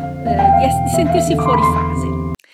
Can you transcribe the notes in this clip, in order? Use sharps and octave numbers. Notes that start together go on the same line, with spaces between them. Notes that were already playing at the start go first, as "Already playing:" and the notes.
Already playing: F2 D3 F5
E2 F5
G5
F5
B2
E2 E5
F5
E5
D3
D6
C6
B5
E2 C6
C3